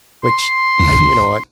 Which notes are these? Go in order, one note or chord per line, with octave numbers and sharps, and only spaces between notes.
C6